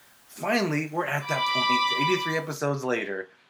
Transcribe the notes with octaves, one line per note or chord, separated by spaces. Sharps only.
B5 D6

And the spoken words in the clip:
Finally, we're at that point. 83 episodes later,